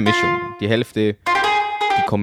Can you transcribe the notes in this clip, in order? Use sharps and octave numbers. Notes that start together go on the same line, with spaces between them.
F4
F4
G4
G#4
G#4
G4